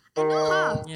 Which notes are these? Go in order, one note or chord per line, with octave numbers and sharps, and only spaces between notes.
D#3